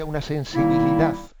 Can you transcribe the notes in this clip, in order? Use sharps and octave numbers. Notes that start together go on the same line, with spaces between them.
D#3 G3 A#3 D#4 E4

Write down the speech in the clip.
a una sensibilidad